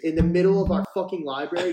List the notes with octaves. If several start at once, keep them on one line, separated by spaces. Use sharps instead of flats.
F3
G3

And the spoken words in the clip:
in the middle of our fucking library.